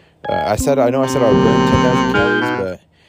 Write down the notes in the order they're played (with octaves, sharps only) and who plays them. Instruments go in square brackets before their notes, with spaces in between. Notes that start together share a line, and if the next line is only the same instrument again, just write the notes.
[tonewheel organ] G#5
C4
[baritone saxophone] C3
[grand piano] B1 A#3 G4 [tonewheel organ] D3
[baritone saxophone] G#3 [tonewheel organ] D#4 G6 [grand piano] F6
[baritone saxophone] B2